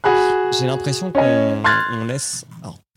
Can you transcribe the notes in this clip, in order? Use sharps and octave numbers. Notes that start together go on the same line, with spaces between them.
F#4 G#4 B5 F#6
C#4 C#5 D#5 G#5
C6 F6 F#6 G#6 A6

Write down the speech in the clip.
j'ai l'impression qu'on on laisse, alors